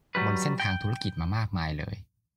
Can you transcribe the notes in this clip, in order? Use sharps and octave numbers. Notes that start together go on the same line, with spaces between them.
F#3 G3 B4
G5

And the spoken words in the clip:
บนเส้นทางธุรกิจมามากมายเลย